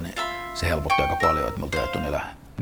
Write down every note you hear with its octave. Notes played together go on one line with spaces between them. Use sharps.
F4 E5 B5
G5 C#6
A#4 E6
C5 F5